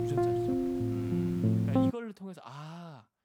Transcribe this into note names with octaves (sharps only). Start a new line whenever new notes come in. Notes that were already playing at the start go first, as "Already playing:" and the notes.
Already playing: A#2 F4
F4
C4
A2
F3
A2
C4